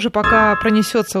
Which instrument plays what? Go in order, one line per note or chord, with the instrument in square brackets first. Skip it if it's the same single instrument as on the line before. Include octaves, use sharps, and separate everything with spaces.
[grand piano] C6 D#6 E6 G#6 A6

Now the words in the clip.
же, пока пронесется